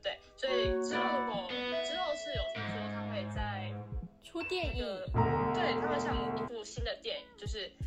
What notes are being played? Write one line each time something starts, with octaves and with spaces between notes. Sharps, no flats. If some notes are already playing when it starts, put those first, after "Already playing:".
A#3 F#4 C#5
B3 E4 D5 F#5
B3
E5
G#2
E7
E1 D2 A#5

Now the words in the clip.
对，所以之后如果之后是有听说他会在出电影，对，他会像一部新的电影，就是